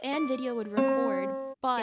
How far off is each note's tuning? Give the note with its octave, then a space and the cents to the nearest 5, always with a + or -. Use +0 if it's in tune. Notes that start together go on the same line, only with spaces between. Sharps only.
D5 -10
C4 +45